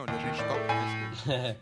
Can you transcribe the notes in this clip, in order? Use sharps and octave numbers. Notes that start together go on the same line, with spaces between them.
D#2
D#3
A2 D5
A3
A2 G#5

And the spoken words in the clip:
Onde a gente toca, né, esquerda? É.